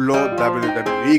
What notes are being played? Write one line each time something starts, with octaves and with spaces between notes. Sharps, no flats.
G3 D#5
F4
F3
C5
D#4
G5
C4 G#4